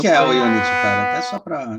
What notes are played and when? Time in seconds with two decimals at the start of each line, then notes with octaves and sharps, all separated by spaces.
0.11 C4
0.41 B3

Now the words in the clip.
que é o Unity, cara? Até só pra.